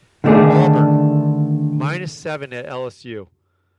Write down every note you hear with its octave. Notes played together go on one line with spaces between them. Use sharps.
D3 D#3 A3 D4 G#4